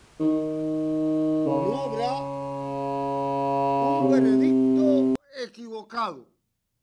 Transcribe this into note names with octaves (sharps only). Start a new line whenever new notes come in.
D#3
C#3
C3